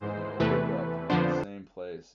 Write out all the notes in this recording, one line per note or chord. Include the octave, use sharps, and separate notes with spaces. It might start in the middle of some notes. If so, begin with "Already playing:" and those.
Already playing: G#2 E3 G#3 C5
E2 C3 E3 A3 B4
F2 D3 F3 B3 D4 C5